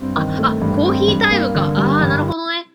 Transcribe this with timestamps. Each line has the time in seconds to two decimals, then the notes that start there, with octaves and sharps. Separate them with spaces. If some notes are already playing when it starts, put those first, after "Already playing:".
Already playing: G2 C4
0.17 D#3
0.39 A3
0.62 G2
0.86 C4
1.08 G2
1.31 A#3
1.55 D3
1.78 G3
2.01 G2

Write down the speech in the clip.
あ、あ、コーヒータイムか。ああ、なるほどね。